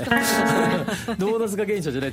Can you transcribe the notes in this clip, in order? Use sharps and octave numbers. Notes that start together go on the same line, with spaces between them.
A3 A#3 C#4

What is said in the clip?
使ってください。ドーナツ化現象じゃない。